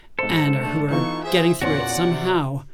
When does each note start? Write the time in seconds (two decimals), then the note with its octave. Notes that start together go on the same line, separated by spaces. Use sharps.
0.19 G#2 A4 C5
0.61 A3 D4
0.91 E3 B3 D#4 F4 C#6
1.24 G#4 C5 E5
1.62 E2 A#2 C#4 F#4 D5 F#5 C6
2.01 C3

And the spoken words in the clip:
and are who are getting through it somehow.